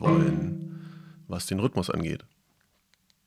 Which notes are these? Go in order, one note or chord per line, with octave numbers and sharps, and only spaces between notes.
D#3 E3 F#3 E4 D#5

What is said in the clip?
wollen, was den Rhythmus angeht.